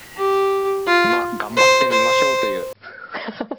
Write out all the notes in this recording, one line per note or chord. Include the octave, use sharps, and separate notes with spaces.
G4
F4
C5
C5